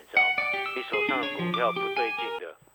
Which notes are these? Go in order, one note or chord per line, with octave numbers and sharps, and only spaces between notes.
F#5
D5
G4
E6
G#4
D4
C#5
F3
D6
G4
G#5
A#4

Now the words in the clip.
你知道吗？你手上的股票不对劲的，